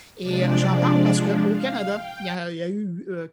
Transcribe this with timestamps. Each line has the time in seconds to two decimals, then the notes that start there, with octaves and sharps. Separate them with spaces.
0.21 C3 F3 G#3 D4 D5
1.49 F5
1.92 G5